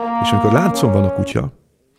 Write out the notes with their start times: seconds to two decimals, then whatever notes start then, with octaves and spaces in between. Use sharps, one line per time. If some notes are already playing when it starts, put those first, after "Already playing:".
Already playing: A#3
0.73 C#4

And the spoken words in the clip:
és amikor láncon van a kutya,